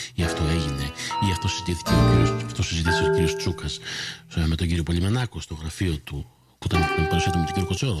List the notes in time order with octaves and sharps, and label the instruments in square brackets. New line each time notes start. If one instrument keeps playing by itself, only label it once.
[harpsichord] E2 [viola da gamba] B3
[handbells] A#5 E6
[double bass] A#1 [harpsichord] A3 C5 D5 [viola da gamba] D4 G4 [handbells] D#6
[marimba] E3 G4 A5 F6
[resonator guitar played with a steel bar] G4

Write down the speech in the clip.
ή αυτό έγινε ή αυτό συζητήθηκε ο κύριος, αυτό συζητήθηκε ο κύριος Τσούκας ε, με τον κύριο Πολυμενάκο στο γραφείο του που ήταν την παρουσία του με τον κύριο Κοτσόρο.